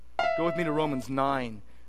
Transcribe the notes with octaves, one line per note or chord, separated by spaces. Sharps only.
F5
E5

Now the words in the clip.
Go with me to Romans 9.